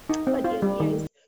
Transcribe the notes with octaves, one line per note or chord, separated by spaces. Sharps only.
D#4
C4
F4
G3
D#3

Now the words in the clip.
but the idea is